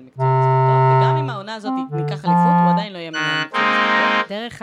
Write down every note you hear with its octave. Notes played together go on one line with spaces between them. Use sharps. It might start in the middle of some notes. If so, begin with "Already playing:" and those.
C3
C4
D3
F3
D#3 F#6
G#3 A#3 C4 D#4